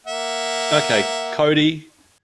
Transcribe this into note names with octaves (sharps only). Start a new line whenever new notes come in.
A#3 E5 F#5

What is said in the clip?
okay, Cody,